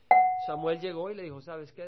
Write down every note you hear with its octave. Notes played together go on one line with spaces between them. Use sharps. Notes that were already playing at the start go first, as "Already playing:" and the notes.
F#5